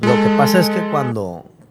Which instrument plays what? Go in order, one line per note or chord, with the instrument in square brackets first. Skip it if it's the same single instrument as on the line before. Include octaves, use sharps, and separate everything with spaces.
[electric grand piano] G#3 A4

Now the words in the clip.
Lo que pasa es que cuando,